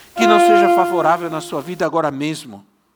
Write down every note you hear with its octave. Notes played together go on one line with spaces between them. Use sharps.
F4